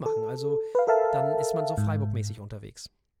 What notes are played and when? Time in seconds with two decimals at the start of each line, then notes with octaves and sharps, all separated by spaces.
0.06 A4
0.75 B4 F5
0.87 A4 A#4 E5 F5 A5
1.78 G#2